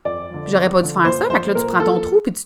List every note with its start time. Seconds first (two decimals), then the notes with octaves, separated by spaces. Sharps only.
0.05 F2 D5
0.30 D3 F3
0.56 F2
0.80 D3 F3
1.05 A#2 C5
1.30 F3 C5
1.55 A#2 A#4
1.80 F3 A4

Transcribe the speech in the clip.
puis j'aurais pas dû faire ça, fait que là, tu prends ton trou, puis tu